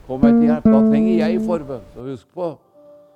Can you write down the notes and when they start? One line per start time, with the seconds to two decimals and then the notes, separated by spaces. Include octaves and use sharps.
0.23 A#3
0.65 A3